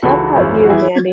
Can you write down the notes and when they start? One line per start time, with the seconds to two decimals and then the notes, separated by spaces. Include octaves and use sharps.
0.02 C#2 C#3 E3 F#4 A4
0.36 G#1 F#2 E3
0.64 F#4
0.70 E3 E4 G#4